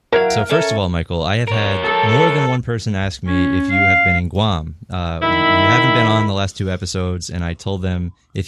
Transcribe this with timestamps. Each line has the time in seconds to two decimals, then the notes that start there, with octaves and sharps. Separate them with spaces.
0.12 F#3 E4 A#4 F5
0.49 C#4 A4 E5
1.48 A#4 C#5
1.83 A4
3.26 C#4
3.71 F5
5.22 D#3 E4 E5 B5